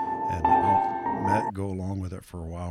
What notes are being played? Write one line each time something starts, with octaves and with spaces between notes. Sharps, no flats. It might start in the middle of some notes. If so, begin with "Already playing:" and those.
Already playing: A5
A5
G5
A#5
A5